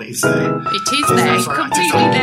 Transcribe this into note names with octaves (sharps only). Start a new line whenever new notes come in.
C3 D#3 G#3 B3 E4 F6
E6
E6
E6
D#6
B2 F#3 A#3 E6
D#6
D#6
A5
A#2 G3 B3 G#5
A5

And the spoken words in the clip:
it is there. It is there, sorry, completely I just, I, there.